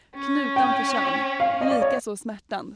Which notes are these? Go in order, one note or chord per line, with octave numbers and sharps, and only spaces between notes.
C#4
G5
F5
D#5
D5
C#5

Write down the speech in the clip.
Knutan försvann. Likaså smärtan.